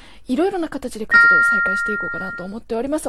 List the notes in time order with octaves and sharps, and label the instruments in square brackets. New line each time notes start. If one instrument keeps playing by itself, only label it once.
[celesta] F6 A#6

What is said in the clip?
いろいろな形で活動を再開していこうかなと思っております。